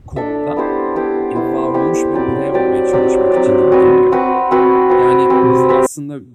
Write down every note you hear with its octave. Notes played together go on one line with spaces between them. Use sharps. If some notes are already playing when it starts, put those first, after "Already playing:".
D4 A4 E5
B3 E4 G4 C5
B3 E4 G4 C5
B3 E4 G4 C5
B3 E4 G4 C5
F#3 C4 G4 D5
F#3 C4 G4 D5
F#3 C4 G4 D5
F#3 C4 G4 D5
C4 F#4 B4
C4 F#4 B4
C4 F#4 B4
C4 F#4 B4
C4 G4 B4
C4 G4 B4